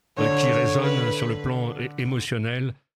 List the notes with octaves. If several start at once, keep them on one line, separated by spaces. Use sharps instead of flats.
D3 C#5
B4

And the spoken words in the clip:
euh, qui résonnent sur le plan émotionnel.